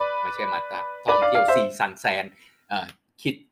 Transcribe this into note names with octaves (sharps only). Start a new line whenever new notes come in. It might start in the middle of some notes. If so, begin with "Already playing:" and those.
Already playing: B4 D5
B4 D5
D5 F5
D5 F5
C5 E5